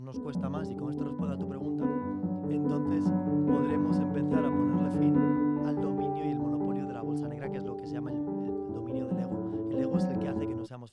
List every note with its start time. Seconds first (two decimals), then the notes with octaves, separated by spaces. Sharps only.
0.14 B3
0.35 F#2
0.56 G3
0.76 D3
0.97 B3
1.19 F#2
1.39 G3
1.60 D3
1.81 B3
2.01 G2
2.23 F#3
2.43 D3
2.64 B3
2.85 G2
3.06 F#3
3.27 D3
3.47 B3
3.69 G2
3.90 F#3
4.10 D3
4.31 B3
4.52 G2
4.73 F#3
4.94 D3
5.14 B3
5.35 D3
5.56 D4
5.77 G3
5.98 G4
6.19 D3
6.40 D4
6.60 G3
6.81 G4
7.02 D3
7.23 D4
7.44 G3
7.64 G4
7.85 D3
8.07 D4
8.27 G3
8.48 G4
8.69 A2
8.90 C4
9.11 F#3
9.31 A2
9.52 A2
9.73 C4
9.94 F#3
10.15 A2
10.36 A2